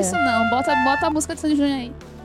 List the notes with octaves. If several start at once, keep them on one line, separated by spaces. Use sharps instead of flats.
F5
A5